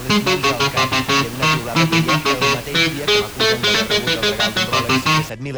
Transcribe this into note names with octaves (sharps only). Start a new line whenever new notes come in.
G#3
F#3
C#3
C#3
C3
C3
C#3
D#3
E3
E3
D#3
C#3
C#3
E3
G#3
A3
G#3
A3
G#3
E3
G#3
G#3
F#3
C3
C3
D#3